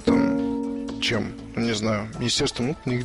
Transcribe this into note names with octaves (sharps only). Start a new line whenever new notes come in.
A#3 C#4 A#4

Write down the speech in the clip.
там чем? Ну, не знаю, Министерством внутренних